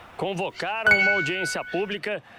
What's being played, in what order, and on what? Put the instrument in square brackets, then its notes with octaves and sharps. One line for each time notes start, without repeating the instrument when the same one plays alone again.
[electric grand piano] F#6 C#7